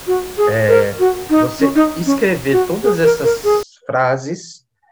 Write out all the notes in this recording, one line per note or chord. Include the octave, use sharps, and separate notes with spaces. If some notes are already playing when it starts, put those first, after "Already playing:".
F#4
G#4
A#4
F#4
D#4
C#4
D#4
C#4
F#4
G#4
A#4
A#4
G#4